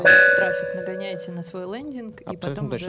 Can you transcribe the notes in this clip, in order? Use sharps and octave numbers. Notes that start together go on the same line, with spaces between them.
B4 C#5 D5